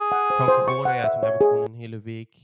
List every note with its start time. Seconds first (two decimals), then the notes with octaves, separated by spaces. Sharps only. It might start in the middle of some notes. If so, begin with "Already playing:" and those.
Already playing: G#4
0.12 F#5
0.30 C5
0.48 C5
0.68 C#6
0.85 F#5
1.04 E5
1.23 C#5
1.41 G#4